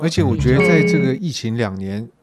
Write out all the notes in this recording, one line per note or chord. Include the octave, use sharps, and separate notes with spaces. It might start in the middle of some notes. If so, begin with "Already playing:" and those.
G2
C#2
F3 G#3 C#4 G#4 C#7